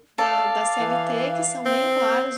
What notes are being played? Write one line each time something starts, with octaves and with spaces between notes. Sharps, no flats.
A4 D5 F5
E3
C4